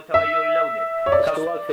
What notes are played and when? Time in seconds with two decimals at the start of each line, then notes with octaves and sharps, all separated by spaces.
0.14 E5
1.06 C#5
1.12 D5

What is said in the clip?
تغير لونه. السواك في